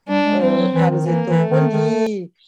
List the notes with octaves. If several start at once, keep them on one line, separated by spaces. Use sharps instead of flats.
G3 D4
G#3
G3 C4
F#3
E3
D#3
E3 A#3
E3
A3
D#3
D#3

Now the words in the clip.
uh, Carlos Heitor Coni.